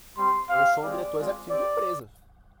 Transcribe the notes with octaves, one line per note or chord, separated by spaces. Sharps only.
G3 C4 G4 C6
C4 G4 F5
G#3 C4 G4 D5
G#3 C4 F4
C4 G4 D5